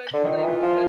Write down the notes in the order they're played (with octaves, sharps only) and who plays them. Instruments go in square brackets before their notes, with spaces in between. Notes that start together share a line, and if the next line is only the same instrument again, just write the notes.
[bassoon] D3
[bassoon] D#3 [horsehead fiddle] F4
[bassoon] D#3
E3
F3